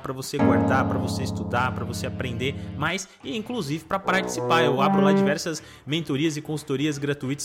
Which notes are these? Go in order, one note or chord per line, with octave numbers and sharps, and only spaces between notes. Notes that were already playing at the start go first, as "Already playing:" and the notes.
F2 G#2 A#3 C#4
B1
B2
G3